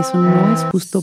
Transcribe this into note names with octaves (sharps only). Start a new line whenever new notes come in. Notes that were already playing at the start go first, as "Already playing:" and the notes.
Already playing: C4
E3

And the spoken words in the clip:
eso no es justo